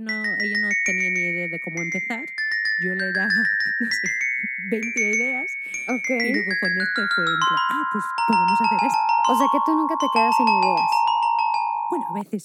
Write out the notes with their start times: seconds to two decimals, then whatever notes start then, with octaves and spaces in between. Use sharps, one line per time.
0.09 B6
0.24 A#6
0.40 B6
0.55 A#6
0.71 C#7
0.86 D7
1.00 C#7
1.16 C#7
1.77 C7
1.92 C7
2.38 A6
2.52 A#6
2.65 A6
3.00 G6
3.15 G#6
3.30 A6
3.45 A#6
3.60 A#6
3.91 B6
4.06 C7
4.21 C#7
4.83 D7
4.97 C#7
5.13 C#7
5.74 D7
5.89 C#7
6.04 C7
6.20 B6
6.34 A#6
6.51 G#6
6.65 G#6
6.80 F#6
6.96 F6
7.11 F6
7.27 E6
7.42 C6
7.57 B5
8.18 A#5
8.33 A#5
8.48 A#5
8.64 A5
8.79 G#5
8.94 A5
9.09 A#5
9.25 C6
9.40 C#6
10.00 C6
10.16 A5
10.32 A#5
10.47 A5
10.63 G#5
10.77 A5
10.92 A#5
11.08 B5
11.23 A#5
11.39 A5
11.54 G#5